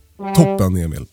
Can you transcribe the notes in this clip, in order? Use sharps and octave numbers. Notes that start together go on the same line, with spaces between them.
G3